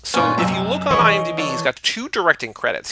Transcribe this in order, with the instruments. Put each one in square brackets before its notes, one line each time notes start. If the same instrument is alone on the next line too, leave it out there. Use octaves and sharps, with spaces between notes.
[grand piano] G1 A#2 B4 [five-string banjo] C#4 F4
[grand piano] F#2 C3 E6 [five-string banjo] G#3 G5
[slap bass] E3 [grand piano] D#4 D#5 [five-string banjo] G#4 C#5
[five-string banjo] D4 A4 C#5